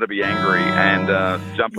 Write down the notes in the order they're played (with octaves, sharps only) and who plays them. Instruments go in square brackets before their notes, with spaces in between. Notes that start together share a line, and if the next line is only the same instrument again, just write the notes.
[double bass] G2 D#3 [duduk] F#3 [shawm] E4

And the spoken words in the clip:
to be angry and uh, jump